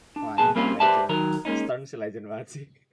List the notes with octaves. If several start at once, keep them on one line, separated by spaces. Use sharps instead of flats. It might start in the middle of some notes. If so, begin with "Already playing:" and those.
D4
C2 A#2 B3 G#4 A5
G3 A#3 C4 C#4 F4
G4 B4 C5 D5 E5 A5
D#3 F#3 A#4
G#3 A#3 C#4 D#4